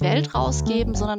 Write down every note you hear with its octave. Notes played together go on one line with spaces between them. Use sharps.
D3
D2
D2
A3
G1
F#1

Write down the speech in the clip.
Welt rausgeben, sondern